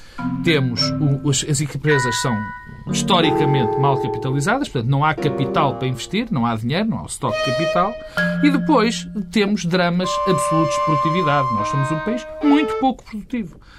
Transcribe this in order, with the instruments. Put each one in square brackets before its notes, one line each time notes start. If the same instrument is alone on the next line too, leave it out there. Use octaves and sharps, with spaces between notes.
[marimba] C3 F3 B3 C4 F6
G6
A2 D3 C4 D5 E6
[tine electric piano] B5 F#6 A#6 B6
D3 F#3 A#3
E4 F#4 G#4 A4 G5 A5
[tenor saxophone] F#3 [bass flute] G3 [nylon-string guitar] C4 F4 A#4
[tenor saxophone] A#2
[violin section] D#5
[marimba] F3 G#6
[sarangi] D5 [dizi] C6
[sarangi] D#4
A4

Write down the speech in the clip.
temos as empresas são historicamente mal capitalizadas, portanto não há capital para investir, não há dinheiro, não há estoque de capital, e depois temos dramas absolutos de produtividade. Nós somos um país muito pouco produtivo.